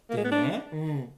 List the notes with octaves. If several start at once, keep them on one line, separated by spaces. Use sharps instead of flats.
A#3
G#3
B3
D4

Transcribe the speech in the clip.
でねうん。